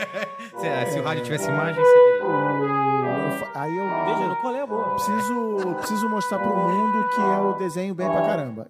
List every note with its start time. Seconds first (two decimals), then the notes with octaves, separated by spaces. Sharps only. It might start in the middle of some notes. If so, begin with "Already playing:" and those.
Already playing: C#5
0.53 A#2 G3 B4
1.36 G2 E3 G3 A#4
1.77 B4
2.19 G#2 G3 B4
2.60 G#4
3.01 E2 C#3 G3 G4
3.43 A#4
3.85 E2 D#3 G3
4.67 G#2 G3 B4
5.50 G#2 D#3 G3 B4
6.32 A#2 G3
7.16 E2 B2 G3
7.99 G2 E3 G3 C#5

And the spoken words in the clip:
se, se o rádio tivesse imagem, você veria. O, eu fa- aí eu Veja, pô, no qual é boa? preciso, preciso mostrar pro mundo que eu desenho bem pra caramba.